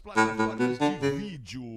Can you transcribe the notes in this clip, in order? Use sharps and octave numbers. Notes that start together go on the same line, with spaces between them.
A2
A2
B2
D3
C#3